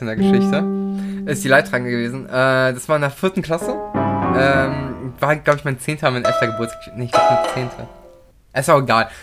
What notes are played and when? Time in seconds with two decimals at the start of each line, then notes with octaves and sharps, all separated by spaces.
0.17 G3 G4
3.61 G#3
3.94 G#2 C#3 G3 E4
4.22 F2 D4 F#4 G4 C#6
4.53 E2 D#4
6.25 E5
7.13 B3 F4 G#4 E5
7.44 F3 G3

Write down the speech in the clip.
in der Geschichte. Ist die Leidtragende gewesen. Äh, das war in der vierten Klasse. Ähm, war, glaube ich, mein zehnter, mein elfter Geburtstag. Nee, ich glaube nur zehnte. Ist auch egal.